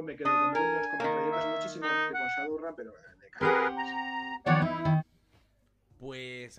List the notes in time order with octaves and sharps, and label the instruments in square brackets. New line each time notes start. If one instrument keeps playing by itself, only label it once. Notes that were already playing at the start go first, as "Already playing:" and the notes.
[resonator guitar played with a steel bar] D4 [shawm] D#6
[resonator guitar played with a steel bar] A#4 [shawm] G#5
[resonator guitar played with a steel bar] D#3 A#3
[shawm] E5
D#4
F#5
[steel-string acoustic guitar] C4 G4 F#5 [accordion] G#4 A#4 B4
[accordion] A#5
[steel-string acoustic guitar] D#3 F3 B3 [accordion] C#5 D5 F#5
[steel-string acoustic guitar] D#4 [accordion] E4
[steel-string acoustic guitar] D#3